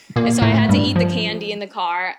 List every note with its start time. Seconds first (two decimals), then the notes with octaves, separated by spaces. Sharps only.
0.16 A#2 A#3
0.42 A2 A3
0.69 G2 G3
0.96 F3